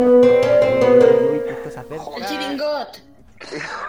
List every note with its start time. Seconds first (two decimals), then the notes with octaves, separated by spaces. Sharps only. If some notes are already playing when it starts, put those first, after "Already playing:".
Already playing: B3
0.23 C4
0.43 C#4
0.62 C4
0.81 B3
1.01 A#3